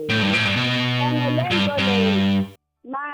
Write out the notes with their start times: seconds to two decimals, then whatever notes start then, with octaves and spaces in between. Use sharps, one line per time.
0.09 A2
0.22 G2
0.33 A2
0.45 G2
0.56 B2
1.51 G2
1.78 G2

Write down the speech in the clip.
yena. And le nto lena ma